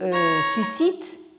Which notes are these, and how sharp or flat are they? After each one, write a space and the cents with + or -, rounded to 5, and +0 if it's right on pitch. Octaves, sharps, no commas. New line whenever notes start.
C#5 +0 A#5 +15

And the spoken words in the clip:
euh, suscite